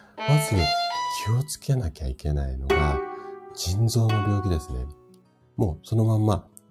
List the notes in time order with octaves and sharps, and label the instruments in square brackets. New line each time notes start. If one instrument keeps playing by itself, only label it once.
[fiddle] A3
F5
B5
[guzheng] F#4 [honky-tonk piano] G4 C#7
[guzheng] F#4